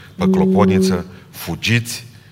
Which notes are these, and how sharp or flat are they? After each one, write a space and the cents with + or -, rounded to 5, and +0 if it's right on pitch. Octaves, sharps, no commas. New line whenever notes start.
F#3 +35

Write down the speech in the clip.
pe cloponiță, fugiți